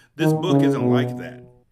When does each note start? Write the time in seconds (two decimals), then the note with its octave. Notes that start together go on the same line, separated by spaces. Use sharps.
0.20 D#3
0.49 C#3
0.79 B2